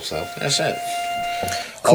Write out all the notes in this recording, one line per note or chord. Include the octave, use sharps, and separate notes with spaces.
F5
F5